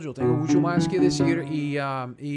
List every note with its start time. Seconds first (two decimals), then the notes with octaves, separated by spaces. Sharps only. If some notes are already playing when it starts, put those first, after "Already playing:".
0.20 B2
0.49 D3
0.77 E3
0.99 D3
1.20 C#3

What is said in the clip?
Yo tengo mucho más que decir y, ah,